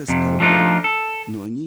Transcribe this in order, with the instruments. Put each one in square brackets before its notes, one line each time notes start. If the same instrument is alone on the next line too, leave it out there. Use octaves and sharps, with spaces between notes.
[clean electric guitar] F2 C3
F3 A3 D4 D#4 F4
A4